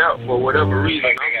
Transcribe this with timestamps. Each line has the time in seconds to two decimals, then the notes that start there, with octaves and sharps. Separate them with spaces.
0.14 A#2
0.48 G2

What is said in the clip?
out for whatever reason.